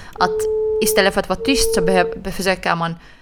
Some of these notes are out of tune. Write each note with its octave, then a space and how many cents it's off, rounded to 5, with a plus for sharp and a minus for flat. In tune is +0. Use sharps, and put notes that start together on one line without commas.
A4 -25
A4 +45